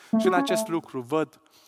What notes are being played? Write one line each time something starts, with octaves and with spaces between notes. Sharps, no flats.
A3
F#4
C#4
A3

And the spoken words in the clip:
și în acest lucru văd